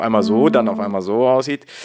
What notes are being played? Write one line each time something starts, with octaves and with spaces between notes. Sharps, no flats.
A3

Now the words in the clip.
einmal so, dann auf einmal so aussieht.